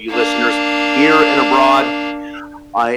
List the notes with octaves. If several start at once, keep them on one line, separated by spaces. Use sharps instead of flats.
A#3 D4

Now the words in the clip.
you listeners here and abroad. I